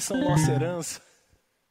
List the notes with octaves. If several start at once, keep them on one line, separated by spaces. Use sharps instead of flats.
C4
D4
D3
D#3
C3